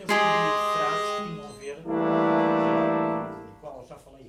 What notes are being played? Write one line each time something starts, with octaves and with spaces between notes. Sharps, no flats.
G#3 G4 G#4 D#5 C6
E3 G3 A3 A#3 D4 E4